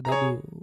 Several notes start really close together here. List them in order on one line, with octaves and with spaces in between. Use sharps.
A#5 G#4 C#5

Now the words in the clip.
Dado